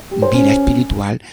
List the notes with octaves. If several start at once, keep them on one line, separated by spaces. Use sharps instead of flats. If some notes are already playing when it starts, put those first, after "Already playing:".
G4
C5
C#4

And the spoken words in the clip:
vida espiritual